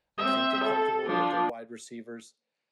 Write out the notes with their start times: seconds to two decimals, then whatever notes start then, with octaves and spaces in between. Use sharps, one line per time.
0.18 C4 E5
0.65 A4
1.06 F3 D4